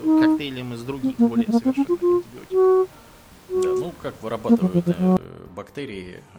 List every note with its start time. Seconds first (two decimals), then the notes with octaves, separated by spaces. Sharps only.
0.04 D#4
1.02 C4
1.19 A#3
1.35 A#3
1.48 G#3
1.52 A#3
1.65 C4
1.77 C#4
1.88 F4
2.02 F4
2.51 F#4
3.50 F#4
4.49 A#3
4.61 F#3
4.73 F3
4.86 F3
4.98 F#3